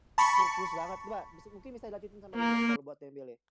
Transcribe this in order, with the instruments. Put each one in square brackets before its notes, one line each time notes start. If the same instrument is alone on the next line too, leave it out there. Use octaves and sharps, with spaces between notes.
[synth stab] A5 B5 C#6
[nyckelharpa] A#3 A#4